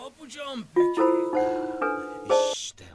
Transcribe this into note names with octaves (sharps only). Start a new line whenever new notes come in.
F4 D#5
E4 A4 A#4 C5 B5
D#4 C5 F#5
D4 A4 B4 G#5
G#4 C5 D5 D#5 A5